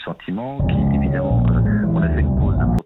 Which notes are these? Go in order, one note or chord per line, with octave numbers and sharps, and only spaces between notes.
F1
C#2
C#3
A#1
A2
G#3
E3
D2
C2
F#1
A#1